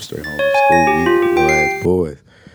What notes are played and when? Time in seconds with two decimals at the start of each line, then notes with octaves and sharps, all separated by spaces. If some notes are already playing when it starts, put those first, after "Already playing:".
0.24 A6
0.39 C#5
0.54 G#5
0.72 A#6
0.87 G4
1.06 F4
1.22 G4
1.37 G5
1.49 C7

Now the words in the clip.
straight home from school. We little ass boys.